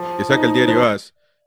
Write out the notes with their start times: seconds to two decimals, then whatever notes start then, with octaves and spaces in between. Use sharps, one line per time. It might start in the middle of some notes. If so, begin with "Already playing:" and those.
Already playing: F3
0.30 D#4
0.68 F3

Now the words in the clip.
que saca el diario AS